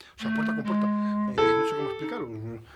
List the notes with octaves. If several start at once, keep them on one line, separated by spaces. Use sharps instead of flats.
A3
G#3
E4 A4
G4
D#4